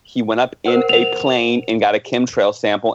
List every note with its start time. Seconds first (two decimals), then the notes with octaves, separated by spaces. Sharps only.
0.66 A#4 C5 F#5
0.89 F7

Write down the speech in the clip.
He went up in a plane and got a chemtrail sample.